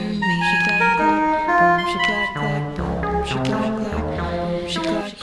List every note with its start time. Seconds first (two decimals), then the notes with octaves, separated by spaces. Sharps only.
0.22 A#5
0.41 G#5
0.80 A#4
0.99 D#4
1.48 F4
1.78 C6
1.99 B5
2.35 D3
2.78 C#2
3.03 G#4
3.31 C3
3.52 A3
3.92 D#2
4.18 F3
4.76 E4